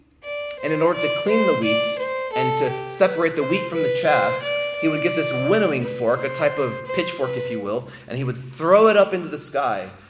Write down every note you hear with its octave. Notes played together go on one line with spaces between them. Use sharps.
D5
C5
D5
C5
D5
C5
A4
G4
B4
C5
B4
C5
D5
D5
B4
C5
C5
B4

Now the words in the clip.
and in order to clean the wheat and to separate the wheat from the chaff, he would get this winnowing fork, a type of pitchfork, if you will, and he would throw it up into the sky.